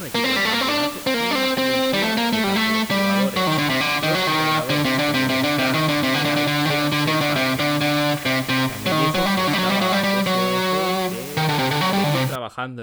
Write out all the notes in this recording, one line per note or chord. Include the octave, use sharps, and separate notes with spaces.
A#3
C4
G3
A3
A#3
C4
D4
C4
A#3
D4
C4
C4
G3
A3
A#3
A3
G3
A3
G3
F#3
D#3
D3
C3
D3
D#3
F#3
D#3
D3
C3
D3
C3
C3
D3
C3
D#3
D3
C3
D3
D3
D3
D3
D#3
D3
D3
D#3
D3
C3
D3
D3
C3
C3
F#3
D#3
F#3
G3
F#3
D3
G3
F#3
G3
F#3
G3
G3
F#3
D#3
D3
C3
D3
F#3
G3
D3
C3